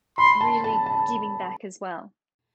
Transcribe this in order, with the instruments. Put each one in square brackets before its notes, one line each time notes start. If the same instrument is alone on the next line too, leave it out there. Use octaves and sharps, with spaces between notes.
[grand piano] B5 [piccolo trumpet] C6
[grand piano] A5
A5
A5